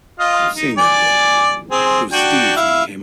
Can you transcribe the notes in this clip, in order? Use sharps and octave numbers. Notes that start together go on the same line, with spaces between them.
F4 D#5 F5
D#4
D5 G#5 D6
C4 G#4
D4 F#4 G5
E4 F5